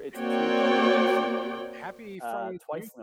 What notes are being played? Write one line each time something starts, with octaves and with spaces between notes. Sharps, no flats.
A#3 C4 F#4 C#5 D5 G5